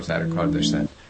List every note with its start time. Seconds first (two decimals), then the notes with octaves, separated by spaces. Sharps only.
0.08 E3
0.25 E3
0.43 D4
0.60 A3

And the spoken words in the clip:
سر کار داشتن.